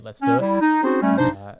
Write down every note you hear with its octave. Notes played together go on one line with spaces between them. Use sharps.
C#4
G3 E4
D#4
C4 C#4 D#4 F#4 G#4 C5
G3 A3 C#4
D4 D#4 C5